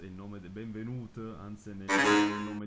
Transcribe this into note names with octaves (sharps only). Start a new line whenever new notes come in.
G2
C#3
G#2